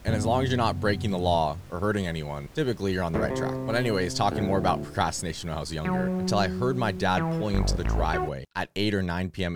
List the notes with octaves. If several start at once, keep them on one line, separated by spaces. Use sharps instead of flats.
F#2 C#3 B3
G#1 C#2 F#2 A2
C3
D2 A2
F#3
E3
G1
A1
F#4